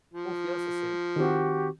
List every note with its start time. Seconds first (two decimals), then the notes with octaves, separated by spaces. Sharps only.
0.14 F3
1.16 D#3 C4 F#4 G4